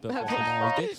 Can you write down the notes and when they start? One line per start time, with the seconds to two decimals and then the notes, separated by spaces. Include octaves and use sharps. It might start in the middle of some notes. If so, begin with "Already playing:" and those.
0.16 F#5 A5 G#6
0.29 D#4
0.61 C#5 F5 B5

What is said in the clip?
pas Ah, bon. forcément invité.